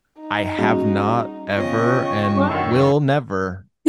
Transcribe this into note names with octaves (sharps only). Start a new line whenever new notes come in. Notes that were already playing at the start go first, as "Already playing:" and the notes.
D#4
G3 A#3 C#4 F#4 G#4
C#3 B3 F4 C5 C#5 D#5 G5 C#6
F#2 D3 D#3